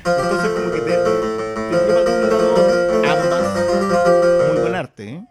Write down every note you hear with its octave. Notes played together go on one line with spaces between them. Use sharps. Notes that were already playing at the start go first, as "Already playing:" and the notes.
F3 F4
F3 G4
F4
F3 A3
A#2
A#2
F3
A2 A3
A2
A2
A2
F3
F3
F3 A#3
A2
A3
F3
F3 G3
F3 A#3
A2 A3
F3 A#3
C4
F3
C4
G2 D4
F3 D#4
G2 F4
G4
F3 F4
F3 G4
F3
A#2
A#2